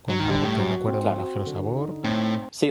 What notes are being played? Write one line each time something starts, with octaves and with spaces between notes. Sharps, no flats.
F#3
D#3
D3 G3
A2
F#2 F#4
C4
F#4
D3
D#4
A2 C4